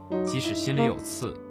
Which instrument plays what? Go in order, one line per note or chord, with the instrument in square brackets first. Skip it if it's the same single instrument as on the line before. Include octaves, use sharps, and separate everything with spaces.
[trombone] F#3 [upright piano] D#4
[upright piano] E4
[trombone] A#3